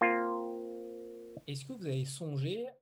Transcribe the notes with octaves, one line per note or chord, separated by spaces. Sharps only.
A#3 C4 F4